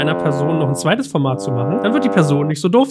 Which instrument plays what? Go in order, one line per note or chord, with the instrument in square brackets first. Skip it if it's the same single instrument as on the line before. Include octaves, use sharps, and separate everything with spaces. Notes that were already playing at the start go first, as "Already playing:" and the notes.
Already playing: [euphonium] F2
G2